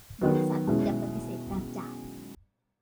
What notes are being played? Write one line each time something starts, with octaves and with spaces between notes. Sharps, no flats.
D#3 F#3 B3
B2 G#3 C#4 E4